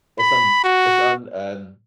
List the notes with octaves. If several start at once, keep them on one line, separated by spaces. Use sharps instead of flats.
B5
F#4